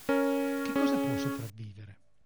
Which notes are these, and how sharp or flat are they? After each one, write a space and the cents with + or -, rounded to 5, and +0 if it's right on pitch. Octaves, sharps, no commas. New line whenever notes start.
C#4 +0 A#4 +0
C#4 +0 G#4 +30